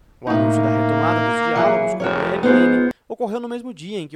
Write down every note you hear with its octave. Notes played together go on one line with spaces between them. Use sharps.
A2 A#3 D#4
E3 F#3 G#4
F1 F#4 A#4 C#5
G#2 B3 F4 C5